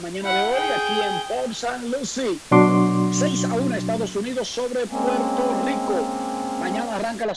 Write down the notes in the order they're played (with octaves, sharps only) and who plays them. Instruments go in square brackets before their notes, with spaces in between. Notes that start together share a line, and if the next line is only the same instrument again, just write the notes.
[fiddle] E4 F#5
G#4 G5
[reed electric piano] B2 F#3 D4 F#4 C6 D6
[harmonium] G#3 A#3 C4 C#4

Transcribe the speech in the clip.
mañana de hoy aquí en Port St. Lucie. 6 a 1 Estados Unidos sobre Puerto Rico. Mañana arranca la